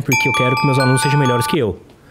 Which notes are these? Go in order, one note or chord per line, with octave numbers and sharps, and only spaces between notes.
A5 D7
D6
A5
F#6
A5
D6